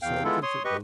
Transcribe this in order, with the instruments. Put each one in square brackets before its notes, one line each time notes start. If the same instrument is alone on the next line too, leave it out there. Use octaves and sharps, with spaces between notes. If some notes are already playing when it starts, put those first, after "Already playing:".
[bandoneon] E2 F5 G5
G#3 B3 E4 F4 A4
C#5 C6 D#6
G4 B4 D#5 C#6